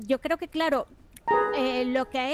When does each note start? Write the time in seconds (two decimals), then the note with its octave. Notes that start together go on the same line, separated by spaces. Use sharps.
1.28 A#5
1.31 G#4
1.34 B4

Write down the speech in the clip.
yo creo que, claro, eh, lo que ha